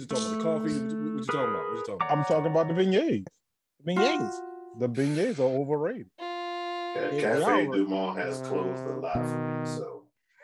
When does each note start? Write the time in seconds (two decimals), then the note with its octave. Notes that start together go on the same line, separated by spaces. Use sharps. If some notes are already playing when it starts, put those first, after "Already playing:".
0.11 A3
1.29 G#4 A#4 B4 B5 D#6
2.01 C#5 D5 F#5 A#5 D6
3.96 F4 F#4
6.19 F4
8.23 C3
9.15 B2 D#3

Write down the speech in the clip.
You talking about the coffee? What, you- what you talking about? What you talking about? I'm talking about the beignets. Beignets. The beignets are overrated. Ca- They- they Cafe are- Du Monde has closed a lot for me, so